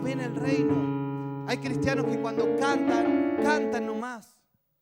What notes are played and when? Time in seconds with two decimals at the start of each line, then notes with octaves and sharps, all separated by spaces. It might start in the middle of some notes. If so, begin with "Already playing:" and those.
Already playing: C#3 E3
0.36 D3
0.44 C#3
0.51 D3
0.69 C#3
1.65 C#3
1.70 D3
1.93 A#3
2.04 A3 C#4
2.37 A#3 D4
2.71 C#4 E4
2.88 D4 F4
3.05 C#4 E4
3.38 A3 C#4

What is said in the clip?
ven el reino. Hay cristianos que cuando cantan, cantan nomás,